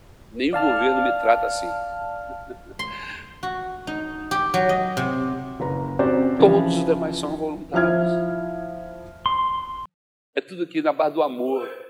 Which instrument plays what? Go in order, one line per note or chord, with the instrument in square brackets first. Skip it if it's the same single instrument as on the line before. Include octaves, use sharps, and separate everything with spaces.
[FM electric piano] D5 F5 A5 F6
[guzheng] C6
F#4
D#4
G4
F#3
D#5
C3
[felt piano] F#1 B4 A#5
C4 C#4 F#4 G4 C5 D5
C#3 E3 F3
F3 E4 F6 G#6
[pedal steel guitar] C6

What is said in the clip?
nem o governo me trata assim. Todos os demais são voluntários. É tudo aqui na base do amor.